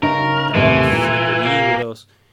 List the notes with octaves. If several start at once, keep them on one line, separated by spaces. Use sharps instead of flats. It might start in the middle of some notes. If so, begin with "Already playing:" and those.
C#3 D#4 A#4
D#2 A2 C3 E3
A#2
A#3